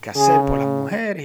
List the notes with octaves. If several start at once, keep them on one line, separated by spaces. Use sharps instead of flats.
C#3 G#4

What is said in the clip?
que hacer por las mujeres